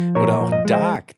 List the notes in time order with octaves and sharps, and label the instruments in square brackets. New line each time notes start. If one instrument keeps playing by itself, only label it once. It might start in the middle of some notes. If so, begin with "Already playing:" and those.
Already playing: [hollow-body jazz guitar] F3
A#2 A#4 C#5
F3
D#5
G#3
C5 D#5